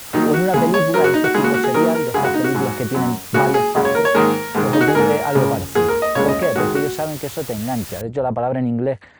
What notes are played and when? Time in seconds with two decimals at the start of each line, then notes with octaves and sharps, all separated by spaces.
0.13 D#2 D#3 F#3 D#4
0.34 F#4
0.53 D#2 C#3 G#3 G#4
0.74 C#5
0.94 F#2 F#3 A#4
1.04 F#4
1.14 D#4
1.24 F#4
1.34 D#2 C#3 G#3 G#4
1.44 F#4
1.54 F#4
1.64 G#4
1.74 D#2 D#3 F#3 A#4
1.94 A#4
2.14 F#2 C#3 G#3 G#4
2.24 F#4
2.34 D#4
2.44 F#4
2.55 G#2 F#3
2.95 F#2 F#3
3.34 C#2 C#3 G#3 F#4
3.54 G#4
3.75 F#2 C#3 G#3
3.85 C#5
3.95 A#4
4.05 C#5
4.14 G#2 D#3 G#3 A#4
4.55 G#2 D#3 G#3
4.73 D#4
4.81 F#4
4.88 G#4
4.95 G#2 G#3 A#4
5.35 C#2 C#3 G#3
5.75 G#2 G#3 G#4
5.88 A#4
6.02 D#5
6.15 C#2 C#3 G#3 C#5
6.28 D#5
6.42 C#5
6.56 G#2 D#3 G#3 F#4
6.75 F#4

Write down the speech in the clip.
o en una película de estos tipos serial, de estas películas que tienen varias partes, pues ocurre algo parecido. ¿Por qué? Porque ellos saben que eso te engancha. De hecho, la palabra en inglés